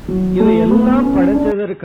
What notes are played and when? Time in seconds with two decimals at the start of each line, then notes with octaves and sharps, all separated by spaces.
0.08 F#3
0.40 A3
0.71 B3
1.03 C#4
1.34 D4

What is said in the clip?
இதையெல்லாம் படைச்சதற்கு